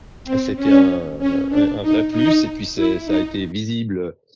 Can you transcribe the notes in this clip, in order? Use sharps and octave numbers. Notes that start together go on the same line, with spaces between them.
C4
C#4
C#4
D4
D#4
D#4
E4
D#4